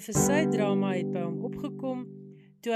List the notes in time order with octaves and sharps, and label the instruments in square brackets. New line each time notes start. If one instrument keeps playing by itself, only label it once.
[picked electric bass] D3 G3 A3 B3